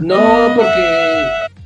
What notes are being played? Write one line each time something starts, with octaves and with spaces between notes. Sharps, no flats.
B3 D#5
E5 F#5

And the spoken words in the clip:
No, porque